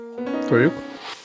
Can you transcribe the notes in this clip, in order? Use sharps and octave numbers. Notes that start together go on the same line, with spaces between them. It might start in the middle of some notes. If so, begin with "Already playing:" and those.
Already playing: A#3
B3
C#4
D#4
D#4
C#4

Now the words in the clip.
Toljuk.